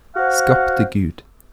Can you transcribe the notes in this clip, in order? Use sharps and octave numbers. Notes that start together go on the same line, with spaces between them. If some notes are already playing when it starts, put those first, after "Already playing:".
F#4 C5 F5 F#5